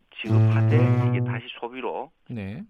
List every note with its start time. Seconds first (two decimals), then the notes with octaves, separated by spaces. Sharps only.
0.27 A2
0.71 B2